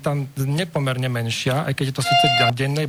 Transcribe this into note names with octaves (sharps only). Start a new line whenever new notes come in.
F5